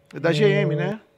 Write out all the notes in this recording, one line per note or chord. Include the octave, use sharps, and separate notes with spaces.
D3